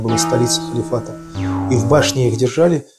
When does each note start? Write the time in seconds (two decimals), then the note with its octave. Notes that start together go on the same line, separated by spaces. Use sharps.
0.08 E3 D#4
1.35 G2 C#4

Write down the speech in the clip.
была столица халифата. И в башне их держали,